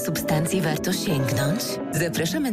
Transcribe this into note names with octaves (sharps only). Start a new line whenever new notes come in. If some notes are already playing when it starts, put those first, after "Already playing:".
Already playing: C3 D5
E3 A3
D5
A2 C#5
F#3 A3
C3
E3 G#3
F#2 C5
C#5
C#3 E3 D5
D#5
B2
G3
G#2 F5
F3 A3